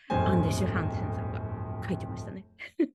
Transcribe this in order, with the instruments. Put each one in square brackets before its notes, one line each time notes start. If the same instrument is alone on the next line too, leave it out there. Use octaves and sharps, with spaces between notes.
[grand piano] D1 G1 F2 C5 G#5